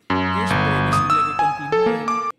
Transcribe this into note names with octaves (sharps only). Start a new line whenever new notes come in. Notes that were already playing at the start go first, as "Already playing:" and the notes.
F#2
G1
D#6
E6
G#5
A4
A#3
D6